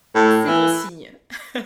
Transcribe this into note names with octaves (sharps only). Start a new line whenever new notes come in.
A2
E3